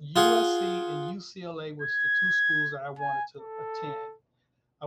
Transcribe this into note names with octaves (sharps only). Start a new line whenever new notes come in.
F4 G#4 F#5
G#6
G#5
A4